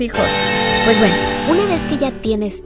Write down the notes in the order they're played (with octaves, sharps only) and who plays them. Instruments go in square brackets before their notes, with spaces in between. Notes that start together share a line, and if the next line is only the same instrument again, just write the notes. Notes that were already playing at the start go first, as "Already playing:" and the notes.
[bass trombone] G2 [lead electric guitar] A#2 G3 [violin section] A4 A#6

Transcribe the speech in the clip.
hijos. Pues bueno, una vez que ya tienes